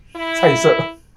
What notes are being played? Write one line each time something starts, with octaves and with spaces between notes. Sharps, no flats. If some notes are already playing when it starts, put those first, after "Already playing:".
E4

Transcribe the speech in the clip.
菜色。